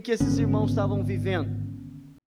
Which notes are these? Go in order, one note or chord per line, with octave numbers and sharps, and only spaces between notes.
G#1 D3 B3 C#4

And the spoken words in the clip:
que esses irmãos estavam vivendo?